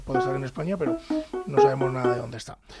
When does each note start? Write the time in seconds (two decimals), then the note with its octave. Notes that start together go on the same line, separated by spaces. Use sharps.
0.14 F#4
0.86 E4
1.10 D#4
1.33 F#4
1.57 G#4
1.81 F#4
2.04 F#4